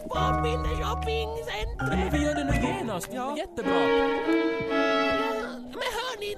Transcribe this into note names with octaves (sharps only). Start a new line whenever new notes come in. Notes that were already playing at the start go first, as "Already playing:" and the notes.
D2 D#3 D#5 F#5 C#6
C3 G5 F6
C#2 F#3
C#2 D3 D4 F5 A#6
F5 F#6
A#1 A#2 D3 C#4 B6 D#7
B3 A5
C#4 A#4
E4
C#4 E5